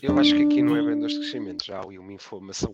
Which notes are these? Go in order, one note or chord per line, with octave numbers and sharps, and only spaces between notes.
D4